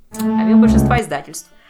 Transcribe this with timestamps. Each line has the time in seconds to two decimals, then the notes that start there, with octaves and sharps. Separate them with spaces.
0.15 A3
0.63 C#2